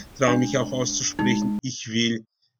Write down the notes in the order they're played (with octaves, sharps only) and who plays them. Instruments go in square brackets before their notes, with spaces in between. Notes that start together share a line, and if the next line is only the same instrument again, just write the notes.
[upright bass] G#3 [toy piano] D4
[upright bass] G#3 [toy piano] D#4